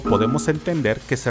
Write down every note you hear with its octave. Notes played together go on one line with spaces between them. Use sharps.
A#3 D#4 G#4 D#6 E6